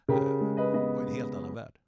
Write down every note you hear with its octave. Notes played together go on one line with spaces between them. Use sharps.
C#3 G4 A#4
G#3
B4 D#5
B3 B4 D#5